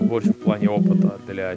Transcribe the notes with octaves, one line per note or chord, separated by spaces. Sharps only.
G3 A3
G3 A3
F3 G3
F#3 G#3
F3 G3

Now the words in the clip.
больше в плане опыта для